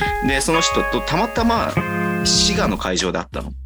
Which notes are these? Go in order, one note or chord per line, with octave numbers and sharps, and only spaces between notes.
G#4
G#4 C#5 D#5
F3 G#3 F4 C5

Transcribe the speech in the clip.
ん。で、その人とたまたま滋賀の会場で会ったの。